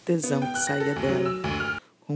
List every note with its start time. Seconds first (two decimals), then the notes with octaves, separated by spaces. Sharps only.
0.24 B3
0.42 G5
0.55 F#6
0.67 A#6
0.80 A4
0.96 D2
1.09 F#3
1.25 E6
1.44 D2
1.60 F6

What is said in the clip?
tesão que saía dela. Com